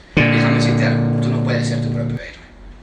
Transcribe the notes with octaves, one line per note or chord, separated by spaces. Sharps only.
A#2 D3